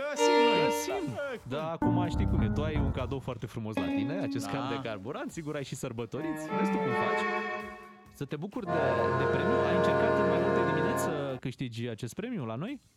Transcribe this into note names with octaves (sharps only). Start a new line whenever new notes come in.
D4 A#4
A#2 B3 D4
E1 C2 G2
G#1 A2 G#3
E1
A#1 F2 A2
C#4
D#3
F#3 G3 A4
G#3 F#4
F#2 C3 F#3 G#3 A#3 F4